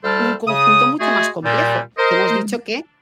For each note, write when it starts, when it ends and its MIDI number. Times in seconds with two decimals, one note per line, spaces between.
0.04 0.33 38
0.04 0.33 55
0.04 0.33 69
0.04 0.33 72
0.04 0.33 81
0.04 0.33 89
0.47 0.90 49
0.47 0.90 87
1.00 1.27 56
1.00 1.27 57
1.00 1.27 66
1.00 1.27 68
1.44 1.79 46
1.44 1.79 55
1.98 2.38 70
1.98 2.38 72
1.98 2.38 75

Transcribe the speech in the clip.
un conjunto mucho más complejo, que hemos dicho que